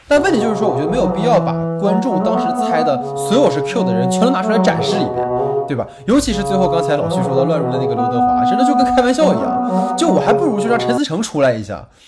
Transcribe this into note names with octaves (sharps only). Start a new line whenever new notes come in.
B2
C#3
B2
C#3
B2
C#3
E3
F#3
E3
F#3
F#3
A3
B3
B3
A3
B3
C#3
F#3
A3
F#3
E3
C#3
B2
B2
B2
C#3
C#3
E3
F#3
C#3
E3
E3
B2
C#3
B3
B3
F#3
A3
C#4
B3
B3
F#3
B3
F#3
C#3
C#3
C#3
C#3
B2